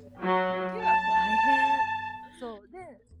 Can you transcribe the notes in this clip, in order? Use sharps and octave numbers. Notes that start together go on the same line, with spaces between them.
F#3
A5